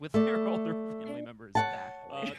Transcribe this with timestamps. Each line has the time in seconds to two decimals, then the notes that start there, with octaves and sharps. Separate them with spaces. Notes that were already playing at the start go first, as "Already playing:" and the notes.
0.14 A3 D5
1.55 C#5 F#5 A5